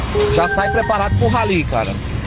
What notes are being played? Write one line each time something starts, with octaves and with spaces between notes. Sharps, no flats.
G#4
G5
A#5
G2
A#5